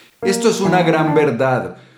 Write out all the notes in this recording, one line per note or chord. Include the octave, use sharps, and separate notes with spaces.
A#3
E3
D4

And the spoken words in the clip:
Esto es una gran verdad.